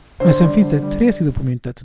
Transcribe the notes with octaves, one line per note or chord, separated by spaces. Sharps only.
D3 C5
G3
D3
G3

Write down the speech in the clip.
Men sen finns det tre sidor på myntet.